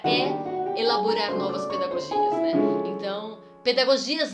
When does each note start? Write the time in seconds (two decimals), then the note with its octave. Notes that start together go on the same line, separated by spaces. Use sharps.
0.04 D#3 G3 A#3 D4 F#4 F#5
0.25 G4 G5
0.46 F#4 F#5
0.59 F#5
0.66 G4 G5
0.80 G5
0.87 G#4 G#5
1.07 A#4 A#5
1.28 C#3 F#3 A3 D4 C5 C6
1.49 D5 D6
1.70 C#5 C#6
1.91 C5 C6
2.11 G#4 G#5
2.32 E4 E5
2.53 D3 F3 G#3 C#4